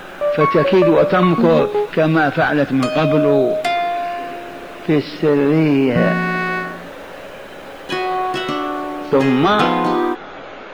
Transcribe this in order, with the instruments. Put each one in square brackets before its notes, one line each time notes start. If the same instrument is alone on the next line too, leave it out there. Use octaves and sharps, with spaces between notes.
[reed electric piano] D5
C#6
C#5
D5
C#6
A#3
G#4
G#4
[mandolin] D#5
F4
[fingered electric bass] F3 A#3 [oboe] F#4
[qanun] F#4 D#5 G#5 B5
F#4 E5 F#5
D4
C4 G#4 D#5
F3 B3 D#4 F4
D#4 G4